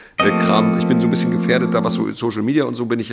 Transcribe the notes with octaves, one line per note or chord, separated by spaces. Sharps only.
F3 A3 A#3 C4 D#5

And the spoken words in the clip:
äh, Kram. Ich bin so ein bisschen gefährdet, da was so Social Media und so bin ich,